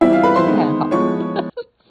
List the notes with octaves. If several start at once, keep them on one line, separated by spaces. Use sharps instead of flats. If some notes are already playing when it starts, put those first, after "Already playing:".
E3 G3 C4 E4 E5
F4 F5
B4 B5
C5 C6
D#3 G#3 B3
F3 G#3 B3 E4 C#5 C#6